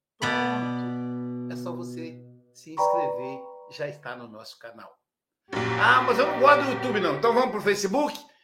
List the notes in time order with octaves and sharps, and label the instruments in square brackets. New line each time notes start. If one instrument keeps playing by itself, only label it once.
[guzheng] B2 D5 B5
[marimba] B4 D5 G5 A#5 B5 C#6
[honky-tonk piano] A#1 F#2 [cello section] G4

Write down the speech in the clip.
Pronto. É só você se inscrever, já está no nosso canal. Ah, mas eu não gosto do YouTube, não. Então vamos para o Facebook?